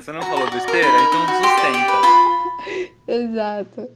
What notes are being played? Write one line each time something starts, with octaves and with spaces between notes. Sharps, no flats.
F#4 A#5
D5
F#4
A#4
D#4 B5
A#4
D#4
F#4
G4 C6
D5
G4
B4
F4 B5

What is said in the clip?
Você não falou besteira? Então sustenta. Exato.